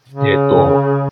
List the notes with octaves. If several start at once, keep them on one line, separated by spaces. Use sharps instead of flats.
C#3